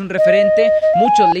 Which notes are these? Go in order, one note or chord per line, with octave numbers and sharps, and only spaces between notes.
D#5
D#5
F5
G#5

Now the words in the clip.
un referente. Muchos le